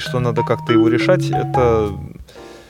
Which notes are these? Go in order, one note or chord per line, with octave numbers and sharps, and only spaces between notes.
D#3
A#5
E4
C#3
F#5
E2